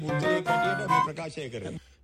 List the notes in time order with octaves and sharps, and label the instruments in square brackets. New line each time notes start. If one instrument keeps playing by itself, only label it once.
[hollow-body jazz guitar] D3 [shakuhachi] C5
[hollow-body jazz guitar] F#3 D#4 [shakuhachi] D#5
[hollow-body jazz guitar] D2 A#5 [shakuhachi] F5
[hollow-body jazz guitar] C#2 [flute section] F#6
[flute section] F#5 B5 [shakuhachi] C6